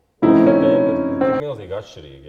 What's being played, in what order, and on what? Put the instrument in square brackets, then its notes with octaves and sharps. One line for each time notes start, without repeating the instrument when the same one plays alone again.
[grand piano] C#3 F3 A3 C4 D#4 [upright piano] E4
[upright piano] C#4
C4